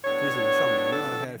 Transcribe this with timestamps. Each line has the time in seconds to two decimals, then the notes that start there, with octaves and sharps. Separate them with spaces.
0.03 A2 F#3 B3 D4 C#5
0.91 A4